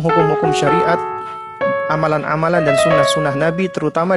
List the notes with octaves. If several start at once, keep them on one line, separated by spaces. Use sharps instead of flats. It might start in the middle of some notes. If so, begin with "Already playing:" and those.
A4
G#4
F#4
A4
C#5
D#5
E5
D#5
C#5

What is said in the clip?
hukum-hukum syariat, amalan-amalan dan sunnah-sunnah Nabi terutama